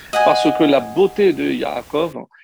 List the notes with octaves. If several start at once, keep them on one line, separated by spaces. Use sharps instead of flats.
D#5 F#5 G#5